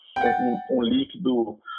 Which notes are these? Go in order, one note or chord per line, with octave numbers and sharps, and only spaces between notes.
F#5 G5 A6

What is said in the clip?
um, um líquido